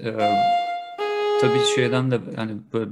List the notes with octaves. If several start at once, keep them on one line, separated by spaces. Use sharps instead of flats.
F5
G#4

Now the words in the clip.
E, tabii şeyden de yani